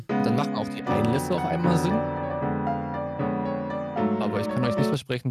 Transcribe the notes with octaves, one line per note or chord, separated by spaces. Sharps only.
C#3 G#3 B3
F2 D3 F#3 B3 D5
F#5
F2 D3 F#3 B3
D5
D5
C#5
D5
F2 D3 G#3 B3
F5
D5
F2 D3 G#3 B3 C#5
C#5
D5
G#2 F#3 A3 F5
D5
C#5
D5
F#3 A3